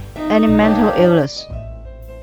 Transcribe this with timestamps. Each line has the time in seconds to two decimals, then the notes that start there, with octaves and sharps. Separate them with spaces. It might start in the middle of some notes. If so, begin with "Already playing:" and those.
0.16 D#4 E5
0.60 A#3 D4 G4 C#5 A5